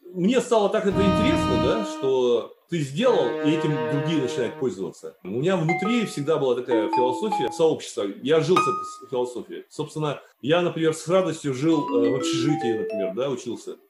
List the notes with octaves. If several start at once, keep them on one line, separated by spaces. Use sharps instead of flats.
D#1 F2 D#4 D#5
D#3 D#4
F#5
A4
E4
A5
G#5
D#6
B5
C#4
B4
E4
G5
A4
E5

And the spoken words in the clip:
Мне стало так это интересно, да, что ты сделал, и этим другие начинают пользоваться. У меня внутри всегда была такая философия сообщества. Я жил с этой философией. Собственно, я, например, с радостью жил э, в общежитии, например, да, учился.